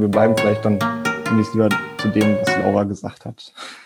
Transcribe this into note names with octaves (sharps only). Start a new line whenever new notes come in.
A2
C#5
A#3
A#4
F4
A#4
D5
C#5
F#4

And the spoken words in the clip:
Wir bleiben vielleicht dann demnächst lieber zu dem, was Laura gesagt hat.